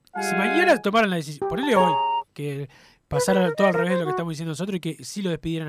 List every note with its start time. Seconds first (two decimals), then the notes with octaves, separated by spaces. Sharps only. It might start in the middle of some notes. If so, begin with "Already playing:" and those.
0.16 G3 G#3 F4 F5 F#5 G#5
1.42 G4
1.63 A5
1.76 G#4 C#5 A#5
3.13 B4
3.26 B4
3.44 A#4
3.56 D#5
3.73 A#4
3.89 C5
4.04 F#4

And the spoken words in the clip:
si mañana tomaran la decisión, ponele hoy, que pasara todo al revés de lo que estamos diciendo nosotros y que sí lo despidieran